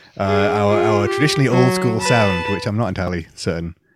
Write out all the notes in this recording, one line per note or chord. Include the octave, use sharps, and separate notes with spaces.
D4 G#4
F4 G#4
G4
F#3
B4 A5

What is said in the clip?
uh, our our traditionally old school sound, which I'm not entirely certain